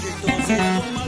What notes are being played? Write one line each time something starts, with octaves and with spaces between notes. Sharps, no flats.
C4
C4
A3
F#3